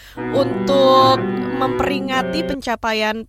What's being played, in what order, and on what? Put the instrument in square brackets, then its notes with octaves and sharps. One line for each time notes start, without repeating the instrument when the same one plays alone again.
[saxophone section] B2 [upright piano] D#4
[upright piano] A#2
G3
B3
D#4
A#2
[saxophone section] C3
[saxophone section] B2 [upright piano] G3
[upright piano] B3
D#4
A#2
G3
B3
[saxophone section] B2
[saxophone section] C3 [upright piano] F#3
[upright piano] F#3